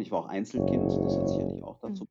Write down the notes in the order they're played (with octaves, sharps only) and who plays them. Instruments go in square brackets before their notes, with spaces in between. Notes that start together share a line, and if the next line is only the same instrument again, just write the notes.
[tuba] F#1 [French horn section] E2 G#2 C#5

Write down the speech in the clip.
Ich war auch Einzelkind, das hat sicherlich auch dazu Mhm.